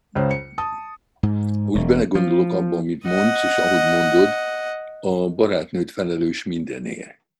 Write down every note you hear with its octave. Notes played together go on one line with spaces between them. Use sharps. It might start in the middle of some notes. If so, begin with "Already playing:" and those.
C#2 C#3 C5
C#7
A5 D#6
G#2
E1
F3
D#5 F#5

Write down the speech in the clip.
úgy belegondolok abba, amit mondsz, és ahogy mondod, a barátnőt felelős mindenért.